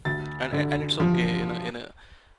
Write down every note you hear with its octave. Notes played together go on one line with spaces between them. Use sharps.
D2 A6
D3
F3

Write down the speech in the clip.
And and it's okay in a in a